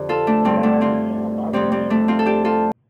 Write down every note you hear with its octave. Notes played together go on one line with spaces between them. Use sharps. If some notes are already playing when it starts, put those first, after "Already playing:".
Already playing: F2 D3 D4 G4
F4 A4
A3 D4
G2 D3 G3 C4
A3 D4
C4 F4
F2 C3 G3 C4
G3 C4
A3 D4
C4 F4
A4
D4 G4
F4 A4